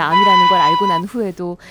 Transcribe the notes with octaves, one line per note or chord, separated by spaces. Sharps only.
B5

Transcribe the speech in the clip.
암이라는 걸 알고 난 후에도